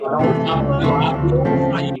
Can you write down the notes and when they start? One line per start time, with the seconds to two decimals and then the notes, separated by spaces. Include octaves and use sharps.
0.19 C3 E3 A3
0.51 C#2
0.82 C3 E3 A3
1.14 D2
1.45 C#3 F3 A3 C4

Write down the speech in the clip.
Dar um de lado sair.